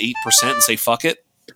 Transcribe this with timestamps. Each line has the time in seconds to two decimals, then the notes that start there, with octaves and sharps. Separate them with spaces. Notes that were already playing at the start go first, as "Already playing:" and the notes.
0.15 A5
0.26 G5
0.38 D5